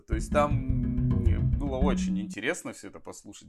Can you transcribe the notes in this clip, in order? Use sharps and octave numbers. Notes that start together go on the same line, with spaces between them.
C#3
F#2
A#2
C3
C#3
C3
F#2
F2
C3
C#3
F3
F#3